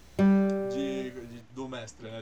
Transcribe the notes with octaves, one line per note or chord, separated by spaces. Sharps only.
G3